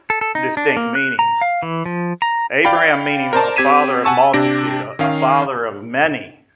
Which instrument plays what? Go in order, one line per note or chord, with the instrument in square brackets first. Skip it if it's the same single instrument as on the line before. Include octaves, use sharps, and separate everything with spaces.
[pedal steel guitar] A4
A4
D#4
D4
A#3
F#6
A#5
F5
E3
F3
A#5
[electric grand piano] D5 F5 G5 B5
A#4 C5 D5 A5
C4 G4 G#6 B6 D#7 E7
F#5 G#5 A5 C#6 E6
C3 D4 G4 A#6 D7
D#3 C#4 F5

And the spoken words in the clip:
distinct meanings. Abraham meaning a father of multitude, a, a father of many,